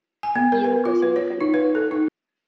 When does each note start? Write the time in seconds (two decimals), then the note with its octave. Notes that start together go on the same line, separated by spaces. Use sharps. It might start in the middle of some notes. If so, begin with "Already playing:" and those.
0.23 G#5
0.36 B3
0.52 A#4
0.64 B4
0.85 F4
1.02 B4
1.16 C#5
1.41 D#4
1.54 B4
1.75 A4
1.91 D#4